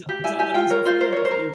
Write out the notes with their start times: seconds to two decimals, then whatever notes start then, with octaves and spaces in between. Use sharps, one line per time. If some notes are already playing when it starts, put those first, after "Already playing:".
0.09 G4
0.24 E4 G#5
0.39 G4 G#5
0.54 F4 G5
0.70 A#4 C#5
0.85 F4 C5
1.01 A#4 C5
1.12 A#4 C#5
1.25 C5
1.31 A#4